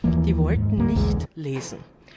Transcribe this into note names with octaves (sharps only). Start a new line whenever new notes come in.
D#2 E3 F3 A#3
G#2
D2 A#3
B1 E2 D3 G#3